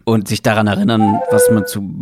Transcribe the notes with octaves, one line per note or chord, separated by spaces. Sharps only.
G5
A5
F5
C5
B4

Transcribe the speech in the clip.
Und sich daran erinnern, was man zu